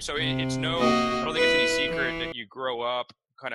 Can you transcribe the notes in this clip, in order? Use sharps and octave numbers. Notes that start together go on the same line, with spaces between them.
C3
A#3 F#4 D#5
E4 B4
E3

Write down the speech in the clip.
So it, it's no, I don't think it's any secret that you grow up kind